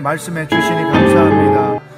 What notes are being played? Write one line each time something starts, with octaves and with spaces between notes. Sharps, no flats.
E4 G#4
G2 C4 D#4 G4 A5
G#4 D#5